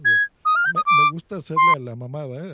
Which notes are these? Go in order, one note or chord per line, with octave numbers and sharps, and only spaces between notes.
G#6
D#6
F6
G6
D#6
D6
C6